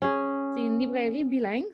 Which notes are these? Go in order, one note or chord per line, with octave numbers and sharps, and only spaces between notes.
C#4 G#4